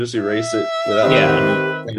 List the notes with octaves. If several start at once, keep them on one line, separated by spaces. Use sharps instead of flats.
E5
D#3 C4 G4 B4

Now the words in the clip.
just erase it without yeah. telling me and